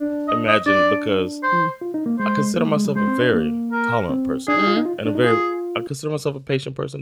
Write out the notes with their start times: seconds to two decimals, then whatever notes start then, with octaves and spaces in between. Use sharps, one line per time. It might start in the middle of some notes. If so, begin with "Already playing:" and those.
Already playing: D4
0.28 D#5
0.48 D#5
0.66 D4 D5
1.43 C5
1.81 F4
1.94 D#4
2.06 A#3
2.19 G#3 C5
2.37 G#3
2.57 A#3
2.66 G#3
2.76 G#3
2.86 G3
2.96 G#3 C5
3.07 C4
3.21 D4
3.34 A#3
3.72 A#4
4.09 C4
4.48 D4 G#4
4.57 D#4
4.67 F4
4.77 D#4
4.85 F4
5.06 D4
5.15 D#4
5.24 F4 G#4